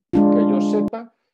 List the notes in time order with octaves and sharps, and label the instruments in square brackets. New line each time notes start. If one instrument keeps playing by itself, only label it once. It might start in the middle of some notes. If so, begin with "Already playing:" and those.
[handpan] G#3 D4 F4